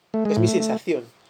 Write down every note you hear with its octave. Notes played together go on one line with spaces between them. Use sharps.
A3
G#3
A2
A3
A3